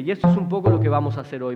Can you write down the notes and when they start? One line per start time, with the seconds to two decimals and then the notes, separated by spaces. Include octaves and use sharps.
0.24 F3
0.66 A2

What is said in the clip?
Y esto es un poco lo que vamos a hacer hoy.